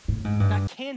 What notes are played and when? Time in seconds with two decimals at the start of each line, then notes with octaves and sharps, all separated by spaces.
0.08 A2
0.25 G#2
0.40 G2